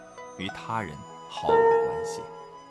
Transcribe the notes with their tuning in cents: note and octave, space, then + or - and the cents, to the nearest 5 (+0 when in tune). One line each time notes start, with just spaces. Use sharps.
A#4 -30